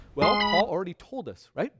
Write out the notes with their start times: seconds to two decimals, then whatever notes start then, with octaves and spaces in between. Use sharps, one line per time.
0.21 G#3 C6
0.40 B5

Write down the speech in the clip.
Well, Paul already told us, right?